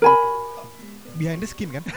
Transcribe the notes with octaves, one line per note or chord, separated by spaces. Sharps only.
A#4 G#5 B5